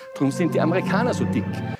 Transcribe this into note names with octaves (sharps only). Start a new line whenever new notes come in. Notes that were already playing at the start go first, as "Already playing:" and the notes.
Already playing: C5
C3 F#3 A#3
A5
G2 D#3 F#3
A#2 A3 C4 G5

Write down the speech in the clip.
Darum sind die Amerikaner so dick.